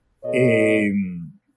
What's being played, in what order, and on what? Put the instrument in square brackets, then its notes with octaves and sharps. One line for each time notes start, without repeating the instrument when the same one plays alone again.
[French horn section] B2 A4 C#5 D#5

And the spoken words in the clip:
Eh,